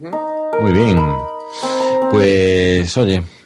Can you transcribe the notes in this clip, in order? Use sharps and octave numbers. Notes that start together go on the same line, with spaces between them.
D#4
A#4
B5
C4
A#5
C4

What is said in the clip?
Muy bien. Pues oye,